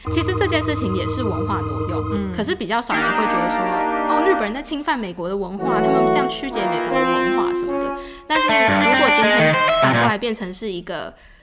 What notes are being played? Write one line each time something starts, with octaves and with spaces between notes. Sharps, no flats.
E2 G#2 D#4 A#4 C6 D#6
A#3 D4 D#4 G4
E3 F#3 A3 F#4
D#3 E3 A#3 F4
C4
C#4
C5
A3
G2
D4
C4
D4
G#3
D#3
C5
E5
C3
A#2